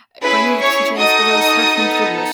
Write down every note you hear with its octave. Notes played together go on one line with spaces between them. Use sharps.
C#4 E4 G#4 B4 B5
C#5 C#6
D#4 F#4 A4 D#5 D#6
B3 D#4 A4